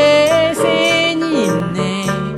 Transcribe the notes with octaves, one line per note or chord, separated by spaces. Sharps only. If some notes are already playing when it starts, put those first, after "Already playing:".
D#3 G#3 D#4 A#4 C#5
D#3 G#3 D#4 A#4 C#5